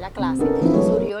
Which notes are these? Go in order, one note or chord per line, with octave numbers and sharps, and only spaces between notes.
C3
B3 C#4 D#4 A4 A#4
E3 F3 B3 C4 D4 E4
F#3 G#3 A3 B3 C#5
A#4